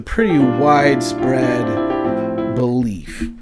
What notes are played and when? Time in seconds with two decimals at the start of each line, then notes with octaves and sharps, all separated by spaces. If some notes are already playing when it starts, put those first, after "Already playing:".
0.20 A4
0.30 G4
0.40 A#2 G3 D4 F4
0.77 E4
0.81 D4 F4
1.18 F4
1.22 E4 G4
1.42 D4 F4
1.63 C4 E4
1.77 E4 G4
1.90 E4 G4
2.05 A2 F3 C4 E4
2.38 E4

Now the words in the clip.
pretty widespread belief